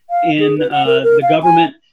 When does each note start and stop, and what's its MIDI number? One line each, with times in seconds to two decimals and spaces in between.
0.10 0.31 77
0.40 0.58 68
0.58 0.67 71
0.72 0.85 78
0.87 0.98 70
1.03 1.18 70
1.22 1.35 77
1.43 1.63 80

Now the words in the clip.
in uh, the government